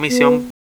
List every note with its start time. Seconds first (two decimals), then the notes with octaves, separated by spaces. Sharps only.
0.08 B3